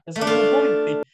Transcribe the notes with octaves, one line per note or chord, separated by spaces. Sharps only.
A3
D4
F4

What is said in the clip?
ja se oli mun pointti,